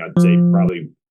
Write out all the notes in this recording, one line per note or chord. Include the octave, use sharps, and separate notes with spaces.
F3